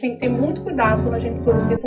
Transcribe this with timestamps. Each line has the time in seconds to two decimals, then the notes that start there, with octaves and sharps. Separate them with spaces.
0.21 C#2 C#3 F#3
0.84 F#1 E2 C#3 F#3
1.47 F#1 F#2 D3 A3